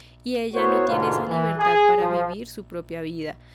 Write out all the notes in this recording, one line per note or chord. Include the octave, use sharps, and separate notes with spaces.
B3 E4 F#4 A#4 C5 C#5
G#2 B2 D3 F4
E3
G#4
F3